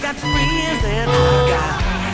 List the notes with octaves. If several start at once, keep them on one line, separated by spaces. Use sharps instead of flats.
D3 B5
C#3 B3 A4 D#6